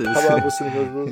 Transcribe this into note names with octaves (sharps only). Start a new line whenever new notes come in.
G5 F#6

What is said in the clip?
ist. Papa wusste nicht, was los